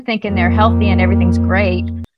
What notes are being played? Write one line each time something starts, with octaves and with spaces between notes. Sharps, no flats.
F2 A#3